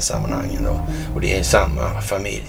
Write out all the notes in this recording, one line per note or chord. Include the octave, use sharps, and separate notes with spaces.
G1
C#4
D4
D#2
D#3
A#1
C2
C#2
G#1